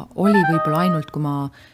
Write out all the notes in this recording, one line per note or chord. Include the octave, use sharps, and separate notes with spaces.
E5
A5
G5
D#5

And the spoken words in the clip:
oli võib-olla ainult, kui ma